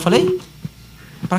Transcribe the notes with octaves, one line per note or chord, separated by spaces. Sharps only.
F#4